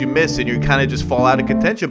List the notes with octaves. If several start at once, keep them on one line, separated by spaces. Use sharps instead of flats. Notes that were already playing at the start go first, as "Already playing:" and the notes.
Already playing: C3 D4
D2
D2
D3
F2
F2
B2 B3 D4
A3 C4
C2
A3 C4